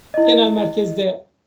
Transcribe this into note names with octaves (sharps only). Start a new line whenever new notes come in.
E4 D#5